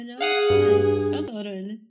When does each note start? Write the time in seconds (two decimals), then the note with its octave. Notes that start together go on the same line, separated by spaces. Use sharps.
0.21 G#4 F5 F#5 D#6
0.50 G2